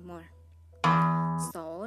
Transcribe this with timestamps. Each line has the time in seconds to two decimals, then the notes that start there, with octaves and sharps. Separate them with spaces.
0.84 E2